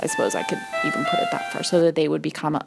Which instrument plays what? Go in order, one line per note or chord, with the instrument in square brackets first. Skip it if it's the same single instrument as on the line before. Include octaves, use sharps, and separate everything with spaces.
[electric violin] A5
G5
E5
F5
G5